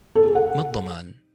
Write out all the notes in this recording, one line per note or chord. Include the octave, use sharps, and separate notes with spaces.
A4
G#4
F#5